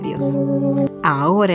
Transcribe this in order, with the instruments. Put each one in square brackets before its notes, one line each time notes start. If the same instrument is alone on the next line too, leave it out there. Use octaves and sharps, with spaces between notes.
[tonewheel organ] C#3 G3 C#4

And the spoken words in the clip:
Dios. Ahora